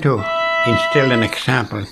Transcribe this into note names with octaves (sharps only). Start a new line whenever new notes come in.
E5 B5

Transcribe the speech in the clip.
to instill an example